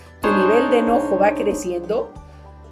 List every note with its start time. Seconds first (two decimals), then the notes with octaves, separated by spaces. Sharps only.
0.23 D4 D#4 G#4 C5 C#5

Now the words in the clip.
tu nivel de enojo va creciendo,